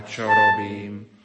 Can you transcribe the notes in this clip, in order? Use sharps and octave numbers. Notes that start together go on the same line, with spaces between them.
A5